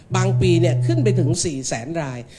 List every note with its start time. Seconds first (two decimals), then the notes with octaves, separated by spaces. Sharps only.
0.11 B2